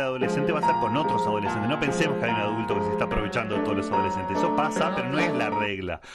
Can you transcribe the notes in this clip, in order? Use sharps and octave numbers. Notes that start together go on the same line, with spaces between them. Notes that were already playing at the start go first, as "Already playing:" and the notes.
Already playing: A5
F3 G#3
A#2 A#5
F3 G#3
A#2 A5
F3 G#3
A#2 A#5
F3 G#3
F#3
A3 D4
F#3 A#5
A3 D4
F#3
A3 D4
A#5